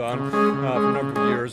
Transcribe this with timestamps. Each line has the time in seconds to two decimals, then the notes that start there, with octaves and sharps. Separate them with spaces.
0.13 C#3
0.33 G#3 C#4 G#4
0.54 C#3
0.74 G#3 C#4 G#4
0.94 C#3
1.15 G#3 C#4 G#4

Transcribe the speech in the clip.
on uh, for a number of years.